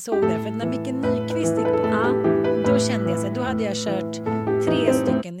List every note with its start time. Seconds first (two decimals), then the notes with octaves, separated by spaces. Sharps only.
0.12 G4
0.22 A2 A4
0.62 E3
1.03 A2 B4
1.30 B4
1.43 E3
1.57 A4
1.65 B4
1.73 A4
1.83 A2 A4
1.99 A4
2.04 G4
2.24 E3 G4
2.44 B4
2.64 A2 B4
3.05 E3
3.46 A2
3.87 E3
4.26 A2 A4
4.47 G4
4.67 E3 D#4
4.88 C4
5.07 A2 C4